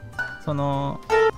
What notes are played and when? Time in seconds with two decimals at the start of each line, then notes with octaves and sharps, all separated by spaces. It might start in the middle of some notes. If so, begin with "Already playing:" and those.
0.19 F#6
1.10 A4 A#4 A5